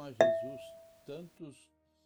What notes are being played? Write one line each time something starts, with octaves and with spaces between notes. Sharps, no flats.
E5